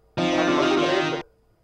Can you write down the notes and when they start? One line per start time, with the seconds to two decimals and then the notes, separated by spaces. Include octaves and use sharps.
0.18 F3 C4 D#4
0.32 C4 D#4
0.47 D3 D4 F4
0.58 D#4 G4
0.62 D#3
0.71 G4
0.77 D#3 D4 F4